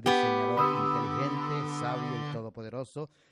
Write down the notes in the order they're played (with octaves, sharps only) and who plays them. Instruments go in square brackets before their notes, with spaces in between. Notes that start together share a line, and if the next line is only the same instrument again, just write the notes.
[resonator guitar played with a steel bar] B3 G4
[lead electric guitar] D3 [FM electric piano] B5 D#6 E6